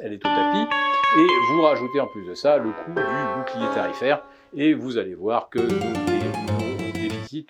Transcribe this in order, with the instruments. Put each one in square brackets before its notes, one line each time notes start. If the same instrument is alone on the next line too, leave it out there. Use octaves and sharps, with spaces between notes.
[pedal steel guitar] D4
C#5
C#5
C6
[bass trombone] E2
[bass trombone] A3 [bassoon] C4 [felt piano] G4 G6
[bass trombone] C#2 [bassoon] G#2 [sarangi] C#4
[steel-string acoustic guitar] F#4
G3
F5
D4
F4
A2
G#5
G#2
E4
E4
E4
A2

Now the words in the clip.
elle est au tapis. Et vous rajoutez en plus de ça le coût du bouclier tarifaire et vous allez voir que nos, euh, déficits